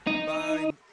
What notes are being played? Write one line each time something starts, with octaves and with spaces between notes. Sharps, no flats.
D#4